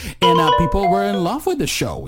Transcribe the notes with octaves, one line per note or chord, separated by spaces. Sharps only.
A#4 B5
C6
B4 D5 B5
F5
B4